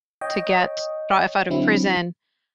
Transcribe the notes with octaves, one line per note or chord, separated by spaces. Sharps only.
C#5 D#5 G5
D3 F#3 C4 E4